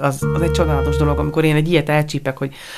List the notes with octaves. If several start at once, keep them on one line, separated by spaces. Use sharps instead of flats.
D2 A#4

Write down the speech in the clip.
Az, az egy csodálatos dolog, amikor én egy ilyet elcsípek, hogy